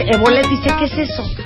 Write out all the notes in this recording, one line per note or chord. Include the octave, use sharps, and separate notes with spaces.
F5
C#4
C#5
D#4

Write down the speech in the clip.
Ebolet dice, ¿qué es eso?